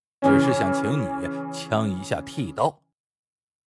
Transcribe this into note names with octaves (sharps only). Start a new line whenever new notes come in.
C#3 E3 C#4